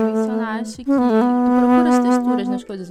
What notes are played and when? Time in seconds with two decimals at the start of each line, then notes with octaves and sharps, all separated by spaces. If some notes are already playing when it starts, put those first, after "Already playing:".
Already playing: A3
0.87 C#4
0.98 B3
1.10 A3
1.21 B3